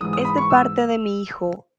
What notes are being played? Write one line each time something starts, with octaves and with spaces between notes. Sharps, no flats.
G#2 E3 G#3 D#6
D#6
B5
C#6
E6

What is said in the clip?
es de parte de mi hijo